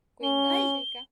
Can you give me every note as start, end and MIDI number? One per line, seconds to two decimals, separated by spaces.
0.23 0.79 61
0.23 1.02 103